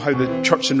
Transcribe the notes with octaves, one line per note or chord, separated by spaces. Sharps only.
B2 C4
E3